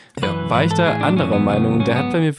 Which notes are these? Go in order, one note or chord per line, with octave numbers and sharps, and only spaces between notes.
F#2 E3 B4
G#2 E3 B4
A4
A2 E3 G#4
D4
F#2 E3 C#4
B3
E2 C#3 F#3
G#2 F#3 C#4
B3